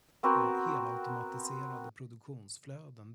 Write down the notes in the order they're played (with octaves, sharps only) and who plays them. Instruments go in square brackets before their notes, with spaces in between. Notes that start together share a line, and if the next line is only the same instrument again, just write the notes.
[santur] B3 C4 F#4 A#4